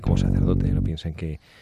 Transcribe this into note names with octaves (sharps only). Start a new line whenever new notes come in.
F#1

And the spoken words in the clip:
como sacerdote, no piensen que